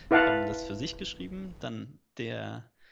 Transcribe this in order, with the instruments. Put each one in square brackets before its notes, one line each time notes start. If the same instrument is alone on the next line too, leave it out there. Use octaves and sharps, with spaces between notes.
[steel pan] E4 B4 F5 F#5 A5